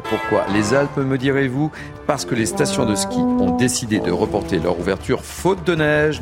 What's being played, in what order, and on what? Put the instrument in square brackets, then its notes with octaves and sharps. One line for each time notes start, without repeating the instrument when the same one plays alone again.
[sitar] A2 E4 A4
E2 D#3 F3
[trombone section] F2
G3
B3
A1
E3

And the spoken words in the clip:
Pourquoi les Alpes, me direz-vous? Parce que les stations de ski ont décidé de reporter leur ouverture faute de neige.